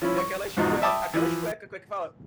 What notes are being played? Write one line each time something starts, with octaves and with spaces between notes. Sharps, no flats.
F3 C#4 E4
C#6
E2 G#2 B2 F3 D#4
E5 G5 A5 B5 D6 D#6
E3 F3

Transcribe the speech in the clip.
E aquelas cuecas, aquelas cuecas, como é que fala?